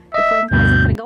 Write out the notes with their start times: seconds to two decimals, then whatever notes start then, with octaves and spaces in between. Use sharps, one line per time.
0.14 D#5 E5
0.51 D2 G2 B2 G6